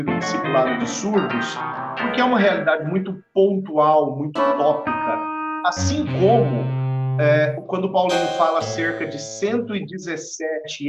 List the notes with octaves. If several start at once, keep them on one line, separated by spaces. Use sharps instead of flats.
F3 A3 D4 F4 A4
C#5 D#5 F#5 C#6
D#3 F4 C5 D#5
C4 E4 D5 D#5 F#5
A#3 C#4 D4 E5
D2 D3 D#3 F3 A#5
D#3 F3 C4 G4 D#5
B2 D#3
A2 C3 E3
C#2 F3 B3 A4 A#4 C5
A#3 E4 G4
A3 B3 C#4 D4 E4
D#4 D#6
F#2
C3 C4 G4
F#4 C5 C#5 D#5 F#5 G5
A2